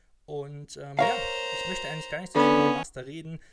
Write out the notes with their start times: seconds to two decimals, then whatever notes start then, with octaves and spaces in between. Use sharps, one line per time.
0.99 A#4 C5 C#5 F5 A#5
2.35 D3 B3 C#4